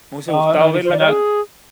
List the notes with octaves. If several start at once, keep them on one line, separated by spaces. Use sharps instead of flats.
C5
D5
C#5
G#4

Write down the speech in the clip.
Me hubiese gustado verla acá.